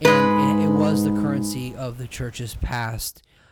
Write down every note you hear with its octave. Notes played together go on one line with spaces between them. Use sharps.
G#2 G#3 B4